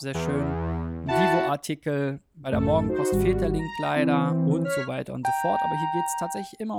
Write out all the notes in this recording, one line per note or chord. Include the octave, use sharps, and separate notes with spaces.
E2
E4 F#4 A5
A1 F#2 A3 A4
D#4 F#4 C5
G#1 G3 F#4
A#5
E3 C4
C#5 F6 B6
G5 A#5